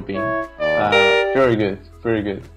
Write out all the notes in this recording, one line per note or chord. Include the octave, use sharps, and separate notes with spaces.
E4 C#5
D#2 D5
G4 A#4 D5